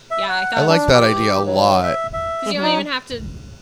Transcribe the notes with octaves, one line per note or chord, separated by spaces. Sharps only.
E5
F#5
D4
G4
F#3
E5
E5
D#4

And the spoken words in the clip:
Yeah, I thought I it like was that really idea a lot. Because you don't Mhm. even have to